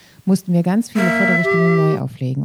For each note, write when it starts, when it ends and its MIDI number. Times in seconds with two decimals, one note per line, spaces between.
0.96 1.35 58
0.96 1.75 76
1.44 1.94 67